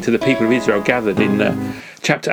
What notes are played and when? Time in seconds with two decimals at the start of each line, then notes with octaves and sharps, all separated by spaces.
0.21 E4 C#5
0.44 G#3
1.17 G#2 C3 G#4
1.56 B3